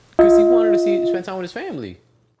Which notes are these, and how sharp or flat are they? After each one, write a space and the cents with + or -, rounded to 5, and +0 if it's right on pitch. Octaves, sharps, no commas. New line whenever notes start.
F4 -5 D#5 +35